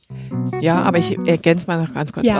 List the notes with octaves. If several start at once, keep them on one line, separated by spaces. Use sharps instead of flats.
C2
B2 F#3 C4
C2 F#4
B2 F#3 C4 E4
A2 F#4
F#3 B3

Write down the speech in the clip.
Ja, aber ich ergänze mal noch ganz kurz ja.